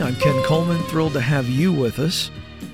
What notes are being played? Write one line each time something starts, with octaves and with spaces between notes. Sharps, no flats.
C5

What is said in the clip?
I'm Ken Coleman. Thrilled to have you with us.